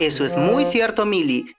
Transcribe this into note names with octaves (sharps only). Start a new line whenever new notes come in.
C3
D#3
F3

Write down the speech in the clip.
Eso es muy cierto, Mili.